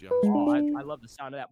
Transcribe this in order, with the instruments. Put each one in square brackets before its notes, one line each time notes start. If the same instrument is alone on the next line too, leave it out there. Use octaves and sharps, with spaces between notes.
[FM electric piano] B4
G#3
D4
D4